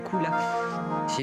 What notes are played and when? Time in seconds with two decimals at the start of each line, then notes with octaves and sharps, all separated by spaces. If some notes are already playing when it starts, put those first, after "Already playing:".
Already playing: F3 A#3
0.12 D#4
0.32 F5
0.52 A#3
0.71 D#3 G#3 G#4
0.90 D#4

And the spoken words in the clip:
coup là, c'est